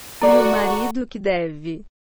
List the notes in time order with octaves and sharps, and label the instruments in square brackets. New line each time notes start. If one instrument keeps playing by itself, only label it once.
[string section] F#4 [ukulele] A4 D5 [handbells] A#5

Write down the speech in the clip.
E o marido que deve